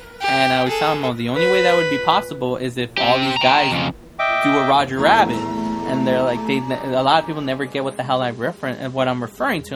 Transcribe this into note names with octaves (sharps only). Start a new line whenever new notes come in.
G4
G#4 A4
B4
C4 G4
G5 A#5
F2 C#3
D#5 E5 G5 D6
E2 A3 A#5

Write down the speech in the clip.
And I always tell them, well, the only way that would be possible is if all these guys do a Roger Rabbit, and they're like, they a lot of people never get what the hell I refer what I'm referring to.